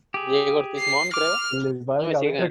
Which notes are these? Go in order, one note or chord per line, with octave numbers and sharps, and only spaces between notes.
G4 G#4
C7
D6 F6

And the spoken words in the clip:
Diego Ortiz Mon, creo. les va No me sigan.